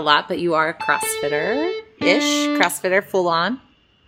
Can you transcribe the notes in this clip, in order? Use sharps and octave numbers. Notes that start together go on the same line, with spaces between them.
A5
A4
D4